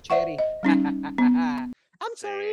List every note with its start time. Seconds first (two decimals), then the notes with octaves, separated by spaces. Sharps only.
0.10 C5 D5 E5 F#5 C#6
0.39 D#5
0.63 G3 C#4 D#4
1.18 B3